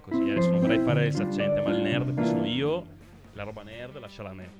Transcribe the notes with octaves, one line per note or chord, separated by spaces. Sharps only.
C4 E4
F3 C5
C4 E4
D3
G3 D4 F4
D3 D5
G3 D4 F4
C3
E3 A#3 D4 F4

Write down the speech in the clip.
così. eh, Adesso non vorrei fare il saccente, ma il nerd qui sono io. La roba nerd lasciala a me,